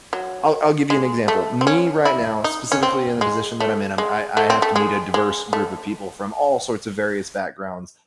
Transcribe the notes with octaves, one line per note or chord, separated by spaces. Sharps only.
F#3
G#3
A3
C4
C#4
E4
D#4
C#4
C4
G#3
A3
G#3
A3
C4
A3
G#3
G#3
A3